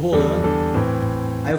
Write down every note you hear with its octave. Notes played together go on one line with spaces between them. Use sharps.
E2 D3 G3 D4 A4
E2 D3 G3 D4 A4
A2 E3 C4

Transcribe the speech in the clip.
rolando. Aí eu